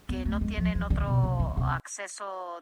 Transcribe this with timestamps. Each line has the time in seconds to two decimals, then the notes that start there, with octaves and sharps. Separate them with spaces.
0.09 B3
0.25 A3
0.41 G#3
0.58 F3
0.75 E3
0.90 D3
1.08 B2
1.23 C3
1.39 D3
1.57 C3